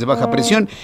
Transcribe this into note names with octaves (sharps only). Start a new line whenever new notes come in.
A#3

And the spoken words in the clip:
de baja presión,